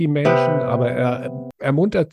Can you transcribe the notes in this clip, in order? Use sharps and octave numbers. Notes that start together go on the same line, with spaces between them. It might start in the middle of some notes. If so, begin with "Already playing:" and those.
C3 B3 B4 G5